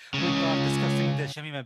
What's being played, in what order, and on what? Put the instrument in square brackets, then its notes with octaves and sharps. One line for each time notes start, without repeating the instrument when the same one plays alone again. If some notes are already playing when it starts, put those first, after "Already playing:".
[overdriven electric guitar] C#2 C#3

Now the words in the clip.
when you are discussing the Shamima